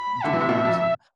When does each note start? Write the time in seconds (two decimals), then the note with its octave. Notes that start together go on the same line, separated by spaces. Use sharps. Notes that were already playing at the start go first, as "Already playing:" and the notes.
Already playing: B5
0.24 D3 E5
0.33 E3
0.40 C3
0.49 B2
0.57 A2
0.65 F2